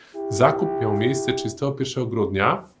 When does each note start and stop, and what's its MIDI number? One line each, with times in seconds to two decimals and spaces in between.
0.16 1.52 64
0.16 1.52 67